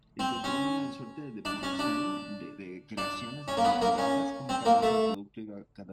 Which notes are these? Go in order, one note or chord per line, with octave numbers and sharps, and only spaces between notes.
C4
C#4
D4
C#4
D4
D4
C#4
A#3
B3
A#3
C#4
C4
A#3
A3